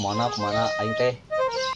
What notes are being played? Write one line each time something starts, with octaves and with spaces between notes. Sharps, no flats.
C5
G#4
C5
D#5
D#5
C5
A#4
C5